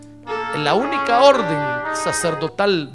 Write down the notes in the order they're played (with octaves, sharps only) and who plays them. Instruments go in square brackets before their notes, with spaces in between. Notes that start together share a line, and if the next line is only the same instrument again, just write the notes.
[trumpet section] A#3 [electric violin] A4
[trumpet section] C#4 [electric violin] G#4
[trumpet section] D4 [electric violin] G4
[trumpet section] D#4 [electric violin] G#4